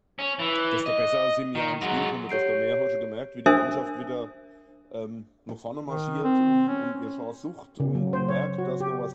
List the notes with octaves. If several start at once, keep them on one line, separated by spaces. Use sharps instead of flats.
C#4
E3
D#5
D#3
F#3 G#3
G4 C#5 G6 C7 D7
D4 A#4 C5 E5 G#5 D#6
D#3
C4
C#4
C#3
F#3
C5
C#5
F#4
G4